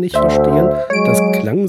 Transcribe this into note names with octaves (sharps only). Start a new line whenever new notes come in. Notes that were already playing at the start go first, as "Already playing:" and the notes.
D2 C5 E5
F#3 G#3 C#5 D7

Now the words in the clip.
nicht verstehen. Das klang